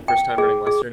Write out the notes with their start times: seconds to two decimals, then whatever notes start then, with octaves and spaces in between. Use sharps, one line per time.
0.08 G5
0.38 G#4
0.67 G#4